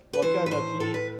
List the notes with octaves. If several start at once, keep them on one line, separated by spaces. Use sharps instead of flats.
B4
E3 C5
B4
A2 C5
A2 A4
B4